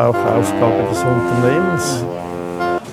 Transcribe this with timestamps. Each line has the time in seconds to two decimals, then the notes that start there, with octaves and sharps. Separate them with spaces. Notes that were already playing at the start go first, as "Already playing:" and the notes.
0.13 G2 F4
0.34 D4
0.44 D#4
0.54 E4
0.91 E4
0.95 F2 F4
1.77 F2
2.60 F4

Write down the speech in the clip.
auch Aufgabe des Unternehmens. Mhm.